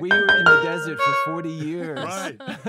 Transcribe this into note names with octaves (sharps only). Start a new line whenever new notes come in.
G6
G6
A#4 F6
C#5